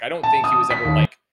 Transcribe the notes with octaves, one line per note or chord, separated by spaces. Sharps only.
A5
D#6
B6
D#2